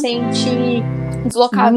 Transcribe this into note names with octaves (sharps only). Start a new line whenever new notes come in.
A2 E3 A3 C4 G4
C2 C3 E3